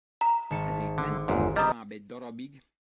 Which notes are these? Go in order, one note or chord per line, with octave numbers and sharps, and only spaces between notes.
A#5
G#1 A5 C#7
D3
G1 E2 G#2
G3 D#5 A#5 D#6